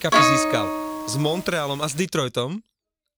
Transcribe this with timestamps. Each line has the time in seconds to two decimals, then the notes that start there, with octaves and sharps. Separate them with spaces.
0.12 D#4 E4 C#5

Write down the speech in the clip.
Cupy získal s Montrealom a s Detroitom,